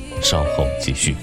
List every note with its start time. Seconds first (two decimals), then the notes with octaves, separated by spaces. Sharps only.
0.11 C5
0.23 C#5
0.34 D5
0.45 C#5 D#5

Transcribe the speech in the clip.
稍后继续。